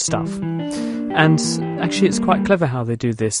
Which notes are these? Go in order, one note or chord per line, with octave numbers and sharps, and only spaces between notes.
E3
G3
E3
D4
A#3
D4
G4
A#3
E3
G4
D4
G3
A#3
G3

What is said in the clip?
stuff? And actually, it's quite clever how they do this.